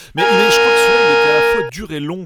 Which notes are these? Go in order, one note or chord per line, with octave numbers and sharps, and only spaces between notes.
A#4 G#5